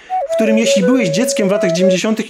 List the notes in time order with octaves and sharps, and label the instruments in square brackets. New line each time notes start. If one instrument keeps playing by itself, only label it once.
[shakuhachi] F#5
C#5
E5
C#5
C#5
B4
C#5
E5
C#5